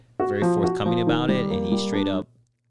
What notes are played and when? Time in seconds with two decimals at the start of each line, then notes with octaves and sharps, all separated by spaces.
0.20 F#4
0.42 F3
0.64 F#4
0.86 F3
1.07 D#3
1.29 G3
1.51 A#3
1.72 G3
1.93 D4